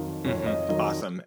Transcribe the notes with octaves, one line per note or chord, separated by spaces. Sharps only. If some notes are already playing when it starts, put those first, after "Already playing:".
Already playing: F2 D#3 F#3 F5
F2 C#5
D#5
D#3 F#3 D#5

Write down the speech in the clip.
Mm-hmm. awesome.